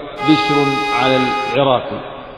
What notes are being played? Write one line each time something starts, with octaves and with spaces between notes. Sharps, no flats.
G#4 D#6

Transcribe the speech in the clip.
بشر على العراق.